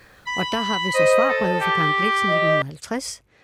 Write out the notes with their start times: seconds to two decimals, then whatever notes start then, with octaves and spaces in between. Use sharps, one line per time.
0.26 B5
0.93 C5 D#5
1.28 A4
1.60 G4
2.27 D#5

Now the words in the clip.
Og der har vi så svarbrevet fra Karen Bliksen 1950,